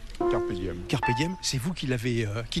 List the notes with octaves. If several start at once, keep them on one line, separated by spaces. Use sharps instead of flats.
F4
A5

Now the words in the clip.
Carpe Diem. Carpe Diem, c'est vous qui l'avez euh,